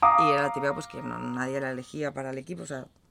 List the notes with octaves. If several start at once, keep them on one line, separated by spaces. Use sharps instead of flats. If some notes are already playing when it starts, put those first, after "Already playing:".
F5 A#5 D6 D#6